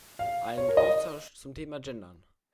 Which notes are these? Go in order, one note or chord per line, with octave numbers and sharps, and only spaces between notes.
F5
C#5
A#4
D#5